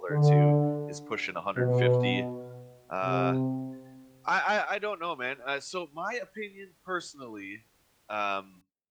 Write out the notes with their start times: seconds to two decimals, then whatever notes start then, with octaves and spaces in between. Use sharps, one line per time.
0.11 D3
1.57 B2
3.03 C3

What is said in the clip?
there too is pushing 150. Uh, I, I I don't know, man. Uh, so my opinion personally um,